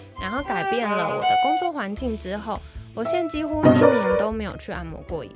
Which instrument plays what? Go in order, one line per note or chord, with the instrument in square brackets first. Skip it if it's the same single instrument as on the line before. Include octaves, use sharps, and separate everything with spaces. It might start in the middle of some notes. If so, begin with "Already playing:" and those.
[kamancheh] C6
G4
G#3
F#5
[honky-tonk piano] E5
G2 B2 C4 D#5
A#4 B4 C#5 D5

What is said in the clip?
然后改变了我的工作环境之后，我现在几乎一年都没有去按摩过一次。